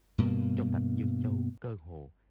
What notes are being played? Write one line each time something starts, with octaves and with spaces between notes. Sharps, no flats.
G2 B2 A#3